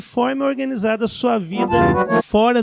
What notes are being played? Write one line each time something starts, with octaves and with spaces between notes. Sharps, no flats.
F3 G3 B3
E2 G2 C#3 F4 A5
F#3 G3 F#4 B4
D#3 F3 A3 A#3 C#5